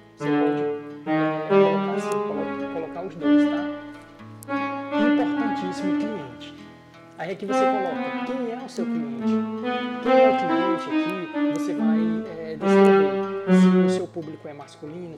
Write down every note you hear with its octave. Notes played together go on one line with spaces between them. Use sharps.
D3
D#3
G3
G#3
C#4
D4
C#4
D4
C#4
D4
C4
B3
A#3
A3
B3
C4
E4
D#4
D4
A3
G3
F#3